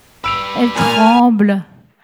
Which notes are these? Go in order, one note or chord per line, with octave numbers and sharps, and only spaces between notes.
G3 B4 E6 D7 F7
A#2 G#5 F6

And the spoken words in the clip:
Elle tremble.